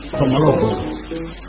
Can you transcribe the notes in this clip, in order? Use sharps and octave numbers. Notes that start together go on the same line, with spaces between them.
C2 B2 D#5
G1 F#2 E3 C5
B4
A4
F#4
D#2 D#3
E3